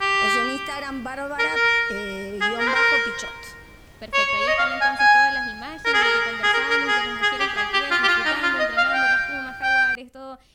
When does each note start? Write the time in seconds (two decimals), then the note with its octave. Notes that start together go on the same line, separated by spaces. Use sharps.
0.01 G4
1.39 A#4
1.55 A#4
2.41 G#4
2.59 A#4
2.68 C5
2.75 A#4
4.13 C#5
4.40 C#5
4.47 D#5
4.59 F5
4.81 G#5
4.99 G#5
5.85 A#4
5.94 G#4
6.03 A#4
6.43 G#4
6.54 A#4
6.70 A#4
6.88 G#4
7.22 G#4
7.40 G4
7.56 G#4
7.73 G4
7.91 F4
8.03 G4
8.08 F4
8.25 D#4
8.43 F4
8.59 D#5
8.77 F5
8.93 G5
9.63 G5